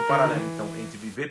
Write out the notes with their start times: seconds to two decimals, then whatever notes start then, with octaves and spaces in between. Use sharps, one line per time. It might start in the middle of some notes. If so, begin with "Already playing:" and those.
Already playing: A#4
0.09 D3
0.25 D#3
0.37 E3